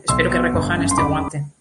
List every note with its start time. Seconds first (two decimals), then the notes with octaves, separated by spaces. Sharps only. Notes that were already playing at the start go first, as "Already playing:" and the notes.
0.08 B1 C6 E6
0.31 B2
0.54 G1
0.76 F#2
0.91 C6
0.98 E1 B5 D6